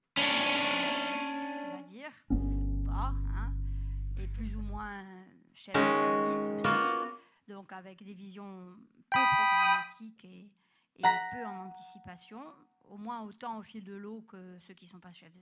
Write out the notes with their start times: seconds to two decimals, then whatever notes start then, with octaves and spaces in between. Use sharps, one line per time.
0.17 C#4 D4
2.30 G1 B3 C#4
5.74 D#3 G#3 C#4 D#4 F#4
6.64 A#3 B3 F4 F#4
9.12 G5 B5 D#6
11.03 F#5 A#5 B6